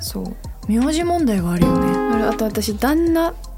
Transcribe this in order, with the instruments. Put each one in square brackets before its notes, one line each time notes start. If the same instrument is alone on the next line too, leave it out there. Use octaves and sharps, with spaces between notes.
[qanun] C4 [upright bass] D#4 [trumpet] G#4